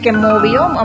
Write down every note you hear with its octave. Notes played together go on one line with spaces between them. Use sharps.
E2 F#6
E6
D#6
C#3 E3 E6